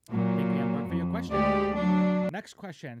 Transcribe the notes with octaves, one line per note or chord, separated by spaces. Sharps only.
A#2 F#3
F2
D2 G#3 G4 D5
F#3 D4